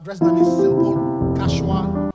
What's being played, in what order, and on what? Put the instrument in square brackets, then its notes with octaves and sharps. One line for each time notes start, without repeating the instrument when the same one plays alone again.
[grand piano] F3 [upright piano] E4
[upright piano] F4
[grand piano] C4
[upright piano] G4
[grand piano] C3
[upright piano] E4
[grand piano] C3
F1
E2
G3
D4